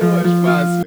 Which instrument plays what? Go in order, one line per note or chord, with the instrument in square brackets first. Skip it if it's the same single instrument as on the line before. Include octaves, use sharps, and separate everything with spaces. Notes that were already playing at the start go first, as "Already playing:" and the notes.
[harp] F3
F3
F4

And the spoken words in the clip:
É mais fácil.